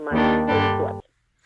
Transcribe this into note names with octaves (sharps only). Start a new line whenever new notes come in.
D#2 D#3 G3 D4
G2 D3 G3 D4